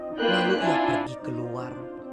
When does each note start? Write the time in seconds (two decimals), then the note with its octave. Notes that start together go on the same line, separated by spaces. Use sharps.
0.19 A#3 F4 B4 G5 F#6
0.59 D4 E4 F4 G#5